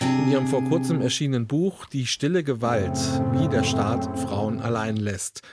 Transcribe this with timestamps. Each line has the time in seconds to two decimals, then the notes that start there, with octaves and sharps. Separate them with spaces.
0.01 C3 D4 G#4
2.63 F#2 A2 C#3 A3 C4